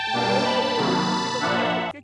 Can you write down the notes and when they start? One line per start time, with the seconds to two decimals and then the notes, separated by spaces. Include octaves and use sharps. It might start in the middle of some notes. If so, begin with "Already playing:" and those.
Already playing: G5 A5
0.13 B2 G3 A#3 D4
0.45 A5 B5
0.77 C3 D#3 F#3 A#3
1.41 A#2 F3 A#3 D4 E5 F#5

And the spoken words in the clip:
Y, y tú dices, dices como de, hey, qué